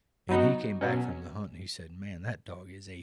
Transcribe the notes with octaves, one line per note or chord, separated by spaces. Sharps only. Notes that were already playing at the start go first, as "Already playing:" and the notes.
F#3 B3 D#4 F#4
B2 F#3 C#4